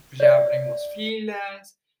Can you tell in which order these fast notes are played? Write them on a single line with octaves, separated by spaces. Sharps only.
C#5 D5 E5